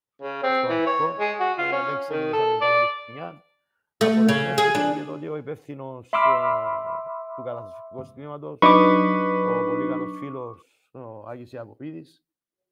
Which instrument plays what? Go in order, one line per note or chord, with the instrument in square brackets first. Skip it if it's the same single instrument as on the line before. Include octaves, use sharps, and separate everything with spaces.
[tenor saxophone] C#3
C4
E3
C#5
G#3
F#4
F4
C#4
D#3
A4
D5
[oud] A3
C#3
G#4
D4
[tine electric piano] E5 B5 C6 D6 E6 F6
[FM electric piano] F#3 D4 D#4 [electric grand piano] B4 [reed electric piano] D#5 B5 [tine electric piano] C#6 D6